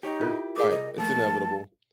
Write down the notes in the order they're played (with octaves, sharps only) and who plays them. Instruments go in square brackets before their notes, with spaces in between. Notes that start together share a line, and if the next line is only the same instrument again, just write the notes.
[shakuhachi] D#4 [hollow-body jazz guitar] G4 C#5
[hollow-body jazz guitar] E4 G4 [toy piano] F4 A4 A#4
[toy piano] G#4 A#4 D#6 [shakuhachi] D6
[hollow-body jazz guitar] C2 [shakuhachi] D#5
[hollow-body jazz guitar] F3 A3 A#3 [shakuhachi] A5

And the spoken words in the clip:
Yeah. All right. It's inevitable.